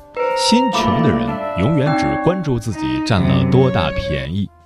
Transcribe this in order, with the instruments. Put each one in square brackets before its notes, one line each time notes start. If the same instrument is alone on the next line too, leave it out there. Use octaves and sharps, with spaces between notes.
[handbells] B4 C5 [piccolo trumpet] A#5
[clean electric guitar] G2 A#2 A3 [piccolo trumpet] D5 [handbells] F5 B5 D6
[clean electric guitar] D4 [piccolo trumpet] E5
[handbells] C4 D#4 G5 [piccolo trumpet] C#5
[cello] D#4
F#2 C3
C#5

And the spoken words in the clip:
心穷的人永远只关注自己占了多大便宜，